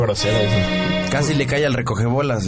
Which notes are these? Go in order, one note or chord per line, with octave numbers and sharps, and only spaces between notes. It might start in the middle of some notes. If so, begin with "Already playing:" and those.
F#2 F#3 D#4